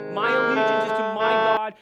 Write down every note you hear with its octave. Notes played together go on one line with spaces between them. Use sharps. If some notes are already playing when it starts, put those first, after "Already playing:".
Already playing: C3 D#3 G#3
A#3
A3
A3
F#2 C#3 E3 A3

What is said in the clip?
My allegiance is to my God.